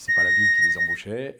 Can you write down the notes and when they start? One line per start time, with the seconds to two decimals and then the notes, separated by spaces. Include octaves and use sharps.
0.08 A#6